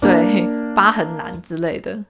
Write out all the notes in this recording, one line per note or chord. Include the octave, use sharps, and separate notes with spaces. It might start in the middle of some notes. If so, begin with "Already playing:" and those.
A#3 D4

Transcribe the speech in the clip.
对。疤痕男之类的，